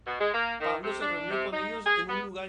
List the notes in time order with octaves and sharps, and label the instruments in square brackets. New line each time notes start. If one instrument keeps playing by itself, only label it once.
[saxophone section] B2
G#3
A#3
D#3
C3
D4
C3
D#4
G#4
B3